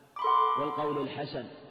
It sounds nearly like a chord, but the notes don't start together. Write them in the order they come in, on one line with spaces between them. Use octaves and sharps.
D6 B5 C6 A4 F#5